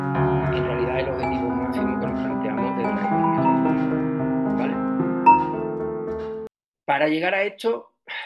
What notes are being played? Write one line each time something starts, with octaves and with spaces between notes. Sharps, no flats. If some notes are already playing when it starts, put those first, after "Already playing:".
Already playing: C#3 F#3
D2
F#2
F#2
F#2
C3 G#5
B3
G#3
C3
G3
G3
G#3 G#5
G5
E3
B5
C3
A#5
D#3 A#5
D#3
C3
G#3
C4
F3
D#3 A#5
A3
A3
A3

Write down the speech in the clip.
en realidad el objetivo máximo que nos planteamos desde las economías transformadoras. ¿Vale? Para llegar a esto,